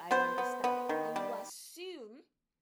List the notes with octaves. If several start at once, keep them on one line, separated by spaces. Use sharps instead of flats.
B3 C5
B3
B3
D#3
G3